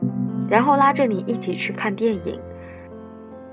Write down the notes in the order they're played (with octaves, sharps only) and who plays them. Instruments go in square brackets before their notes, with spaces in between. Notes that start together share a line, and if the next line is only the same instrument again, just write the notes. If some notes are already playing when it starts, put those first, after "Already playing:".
[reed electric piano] C3 G3 B3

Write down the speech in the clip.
然后拉着你一起去看电影。